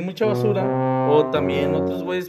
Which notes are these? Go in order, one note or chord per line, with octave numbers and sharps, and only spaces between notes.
B2
C3
F#2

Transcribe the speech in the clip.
mucha basura, o también otros güeyes